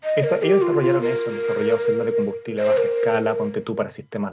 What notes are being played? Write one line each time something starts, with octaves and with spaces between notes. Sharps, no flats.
D#5
A#4
G4
F4
F4
A#4
C5
A#4